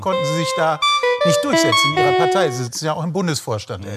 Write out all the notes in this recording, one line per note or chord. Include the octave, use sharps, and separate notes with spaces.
C5
D6
B4
D5
E4
C#6
F#4